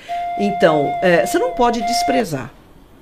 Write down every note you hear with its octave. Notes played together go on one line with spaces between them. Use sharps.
F5
F5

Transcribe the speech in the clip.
Então, é, você não pode desprezar